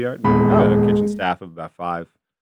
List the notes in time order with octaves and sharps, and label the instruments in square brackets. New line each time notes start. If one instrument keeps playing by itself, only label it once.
[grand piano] D#1 E2 B5 [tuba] G#3